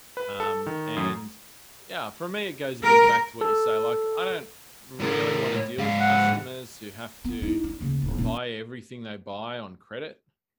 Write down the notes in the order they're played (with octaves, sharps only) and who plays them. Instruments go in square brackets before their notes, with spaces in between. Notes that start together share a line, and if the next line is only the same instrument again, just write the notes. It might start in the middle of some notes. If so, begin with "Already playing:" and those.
[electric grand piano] B4
A4
D#3
F#2
[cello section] A#4
[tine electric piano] A4
[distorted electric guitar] A2 A#4
G#2 F5
[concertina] F#5
[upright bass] B3
D#4 E4
D4
D#2 C#3
D1
A#2 C#4